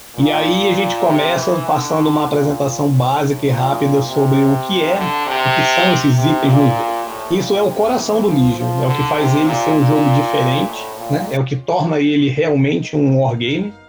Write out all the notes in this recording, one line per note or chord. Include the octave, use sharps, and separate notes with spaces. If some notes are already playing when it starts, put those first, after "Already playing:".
A#2
C3
E3
D3
A#2
A2
A#2
C3
D3
C3
C3
A#2
A2
A#2
C3
E3
F3
F3
D3
C3
A#2
A#2
A2
A#2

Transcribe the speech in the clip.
E aí a gente começa passando uma apresentação básica e rápida sobre o que é, o que são esses itens no jogo. Isso é o coração do Legion, é o que faz ele ser um jogo diferente, né? É o que torna ele realmente um wargame.